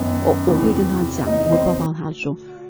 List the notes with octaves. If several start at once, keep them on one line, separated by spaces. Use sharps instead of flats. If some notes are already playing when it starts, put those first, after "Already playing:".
Already playing: F#2 D#3 B3
E2 C3 E3
E2 C3 D#3 D#4 D#5
C4 C5